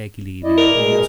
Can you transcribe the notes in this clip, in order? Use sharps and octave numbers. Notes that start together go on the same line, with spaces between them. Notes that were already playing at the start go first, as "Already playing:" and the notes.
E4 D5 D#5
A#4
B2 G#3 G#4